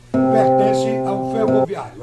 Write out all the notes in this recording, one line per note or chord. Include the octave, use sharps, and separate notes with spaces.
C3
C3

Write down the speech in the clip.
pertence ao Ferroviário.